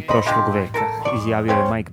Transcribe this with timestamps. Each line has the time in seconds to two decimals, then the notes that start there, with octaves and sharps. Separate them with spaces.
0.08 C5 D#5 B5
0.26 D3 G#3 F4 G4
0.74 A4 A#4
1.05 D5 C#6
1.48 C#3 C4 C#4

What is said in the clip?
prošlog veka, izjavio je Mike